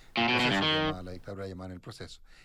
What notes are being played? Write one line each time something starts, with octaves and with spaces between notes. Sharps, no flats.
A#2
B2
B2
G2
D#3